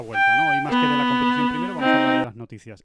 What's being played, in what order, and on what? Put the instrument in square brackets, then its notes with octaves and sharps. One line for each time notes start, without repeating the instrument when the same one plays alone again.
[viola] G5
B3
C4 D#4